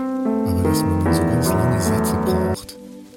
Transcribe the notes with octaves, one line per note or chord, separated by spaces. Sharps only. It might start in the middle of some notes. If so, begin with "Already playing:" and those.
Already playing: C4
A3
D#3
E2
F#2
A3
F#3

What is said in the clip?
aber dass man dann so ganz lange Sätze braucht,